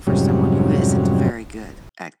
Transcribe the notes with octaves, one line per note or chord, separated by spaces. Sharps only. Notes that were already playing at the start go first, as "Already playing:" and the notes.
F2 G#2 C3 F#3 G3 C#4